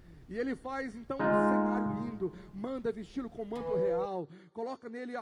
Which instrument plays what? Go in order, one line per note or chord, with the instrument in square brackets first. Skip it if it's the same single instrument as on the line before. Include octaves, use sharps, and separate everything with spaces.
[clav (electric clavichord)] G#3 D#4 F4
[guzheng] E3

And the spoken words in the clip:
E ele faz então um cenário lindo, manda vesti-lo com manto real, coloca nele a